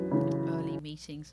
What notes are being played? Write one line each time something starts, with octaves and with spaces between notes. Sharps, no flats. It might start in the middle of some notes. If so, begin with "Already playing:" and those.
Already playing: F#2 E3 B4
C#3 E3